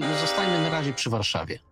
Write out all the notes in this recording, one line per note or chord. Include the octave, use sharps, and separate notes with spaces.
C3 D#4 G#4 B4 D5 F5